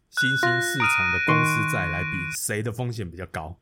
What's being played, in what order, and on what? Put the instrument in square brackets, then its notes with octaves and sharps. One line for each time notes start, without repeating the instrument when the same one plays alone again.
[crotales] F#6
[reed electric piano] F4 [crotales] A#6
[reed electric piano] A#5 D#6 F6 [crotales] D7 D#7
[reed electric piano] D#3 C6 C#6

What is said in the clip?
新兴市场的公司债来比，谁的风险比较高？